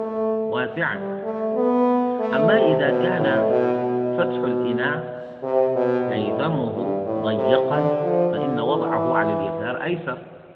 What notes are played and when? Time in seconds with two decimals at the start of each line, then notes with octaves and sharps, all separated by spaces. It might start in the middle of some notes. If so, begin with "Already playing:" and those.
Already playing: A3
0.90 G3
1.23 A3
1.55 B3
2.19 A3
2.51 C3
2.84 B2
3.17 A2
3.49 B2
3.81 B2
5.43 C3
5.76 B2
6.07 A2
6.73 G2
7.05 A2
7.37 C3
7.70 D3
8.03 F3
8.34 D3
8.66 E3